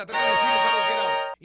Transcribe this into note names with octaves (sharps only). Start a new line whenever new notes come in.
A#4 C#5 D#5 G5 A#5